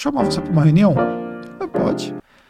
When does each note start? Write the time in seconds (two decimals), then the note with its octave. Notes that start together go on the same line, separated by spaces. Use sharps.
0.19 D#2 D#3 G3 D4 G4
0.96 F3 A#3 F4 A#4 D5
1.74 C3 F3 G#3 D4 F4